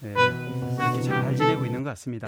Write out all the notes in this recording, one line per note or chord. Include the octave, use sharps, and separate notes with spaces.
B2 B4
C3
B2
B2 D3 F#4
C3 E3
E3 G3 G4
A4